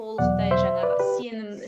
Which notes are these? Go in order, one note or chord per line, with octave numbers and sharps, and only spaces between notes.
E2 B2 F#3 D5 F#5
C5 E5
B4 D5
G4 B4